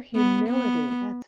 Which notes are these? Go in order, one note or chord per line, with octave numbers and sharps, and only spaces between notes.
B3
B3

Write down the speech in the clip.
humility. That's